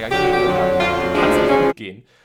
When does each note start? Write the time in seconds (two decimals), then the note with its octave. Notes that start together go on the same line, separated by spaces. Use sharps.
0.11 F2 D3 F#3 G4
0.23 F#4
0.33 G4
0.45 F2 D3 F#3
0.79 F2 D3 F#3 F4
1.14 D2 C#3 F3 G#3 D4
1.25 D#4
1.35 D4
1.48 C#3 F3 G#3 C#4